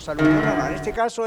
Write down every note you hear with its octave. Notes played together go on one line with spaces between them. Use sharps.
D#3
F#2
A2
D3
F#2